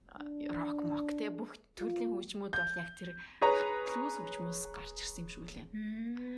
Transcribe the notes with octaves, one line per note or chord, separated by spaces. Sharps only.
D4
F4
G6
G#4 B4 C#5 A#5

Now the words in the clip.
рок мок те бүх төрлийн хөгжмүүд бол яг тэр блюз хөгжмөөс гарч ирсэн юм шиг үлээ.